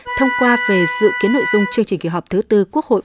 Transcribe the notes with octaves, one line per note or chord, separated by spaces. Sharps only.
B4 F#6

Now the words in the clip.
thông qua về dự kiến nội dung chương trình kỳ họp thứ tư Quốc hội